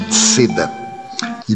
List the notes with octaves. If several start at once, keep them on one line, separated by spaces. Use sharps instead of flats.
A3
G5
A#3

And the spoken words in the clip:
de seda. E